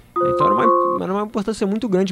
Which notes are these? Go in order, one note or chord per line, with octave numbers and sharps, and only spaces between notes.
F4 C5 D#6
C6
F4 C5 C#6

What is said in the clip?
Então, era uma, era uma importância muito grande.